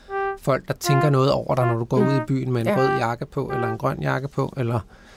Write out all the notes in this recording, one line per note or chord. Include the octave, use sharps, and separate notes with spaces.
G4
F4
F4
D#4
G4
G4